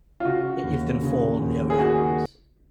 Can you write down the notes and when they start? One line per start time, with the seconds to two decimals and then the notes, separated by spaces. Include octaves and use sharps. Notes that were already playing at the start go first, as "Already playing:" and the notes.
0.20 F4
0.25 C#3 F#4
0.63 D#2
1.02 C#3
1.40 D#2
1.70 G#4
1.79 D#3 F#4